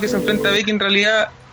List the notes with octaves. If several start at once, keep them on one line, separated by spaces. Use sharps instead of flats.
D2 D3 G3 B3 B4
A4
A4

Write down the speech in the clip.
que se enfrenta a Becky en realidad,